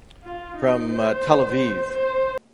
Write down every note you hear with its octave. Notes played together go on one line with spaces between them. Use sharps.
F4
D#4
C5
C5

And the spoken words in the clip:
from uh, Tel Aviv